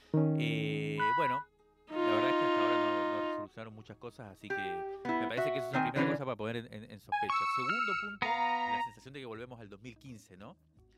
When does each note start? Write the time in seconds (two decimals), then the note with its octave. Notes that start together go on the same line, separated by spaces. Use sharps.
0.14 D#3 C#4
1.00 B5 F#6
1.92 D#4 F4
4.50 G4
5.05 B3 E4
5.37 F#4 E5
5.73 D#3 C4 G#5
5.96 D3 E3 C#4
7.12 G#5
7.30 C#6 E6 C#7
7.69 F6
8.22 B3 F5 A#5